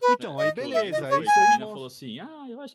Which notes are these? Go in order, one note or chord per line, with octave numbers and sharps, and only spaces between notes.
B4
D#5
E5
D#5
C#5
G#5